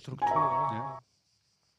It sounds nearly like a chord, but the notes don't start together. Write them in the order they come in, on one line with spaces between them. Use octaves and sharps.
G#5 A#5 E5 C#6